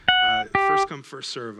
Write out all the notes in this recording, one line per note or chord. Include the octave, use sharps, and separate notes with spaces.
F#5
G4